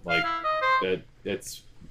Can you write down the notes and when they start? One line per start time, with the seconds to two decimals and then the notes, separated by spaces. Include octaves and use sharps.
0.10 F5
0.24 E4
0.44 D#5
0.62 C5